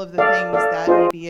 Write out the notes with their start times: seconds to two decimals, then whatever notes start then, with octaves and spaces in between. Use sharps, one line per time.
0.18 A4 D5 F5
0.53 A4 D5 F5
0.87 F4 G#4 C5 D#5